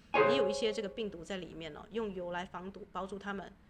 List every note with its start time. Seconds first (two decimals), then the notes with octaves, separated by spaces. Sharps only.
0.14 G#4 C5 C#5 G#5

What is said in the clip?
也有一些这个病毒在里面哦，用油来防堵包住它们，